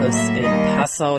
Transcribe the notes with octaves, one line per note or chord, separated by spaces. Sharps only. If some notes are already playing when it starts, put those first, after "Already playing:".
Already playing: A2 F#3 A#3
E5
D#2 D#3 G3 A#3 D#5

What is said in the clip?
es in Passau